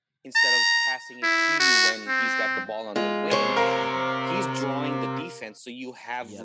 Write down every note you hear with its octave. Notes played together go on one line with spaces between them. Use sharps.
A#5
E4
F#4
C4
G#3 F4
C3 C5 C#5 G#5
A#4 F5 A#5